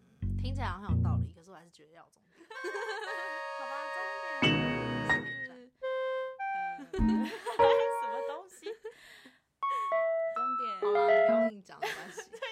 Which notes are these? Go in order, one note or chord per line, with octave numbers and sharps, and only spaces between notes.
F#1
F2 A#2
C5 C#6
C#5 D#5 A#5
C#2 B2 D#3 C#7 E7 F#7
A#6
C5
G5
A3 C#4 D#4
A#4 C#5
C#6
E5
E6
G#4
F5
E5
A#3